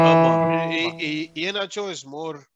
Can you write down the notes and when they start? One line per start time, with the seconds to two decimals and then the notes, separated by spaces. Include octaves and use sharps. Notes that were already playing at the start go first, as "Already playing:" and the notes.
Already playing: E3